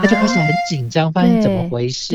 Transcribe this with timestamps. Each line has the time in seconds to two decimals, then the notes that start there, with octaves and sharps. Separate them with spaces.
0.03 D5
0.11 F5
0.20 C5
0.28 F5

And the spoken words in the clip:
他就开始很紧张，发现怎么回事？